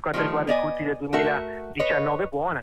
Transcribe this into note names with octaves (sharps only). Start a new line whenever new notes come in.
D#3 F3 G3 A3
B3 D5 D#5 G#5
A3 F#4 A#4 E5 F#5
B4 C#5 D#5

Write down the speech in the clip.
quanto riguarda i conti del 2019 è buona,